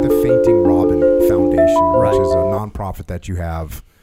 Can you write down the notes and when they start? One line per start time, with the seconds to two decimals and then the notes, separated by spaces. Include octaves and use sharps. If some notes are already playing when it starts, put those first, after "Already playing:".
Already playing: D4 F4 C5
0.10 A4
0.29 C5
0.47 F4
0.65 D4
0.83 A4
1.02 C5
1.21 F4
1.39 D4
1.58 E5
1.76 B5
1.94 C5
2.12 G4
2.31 E5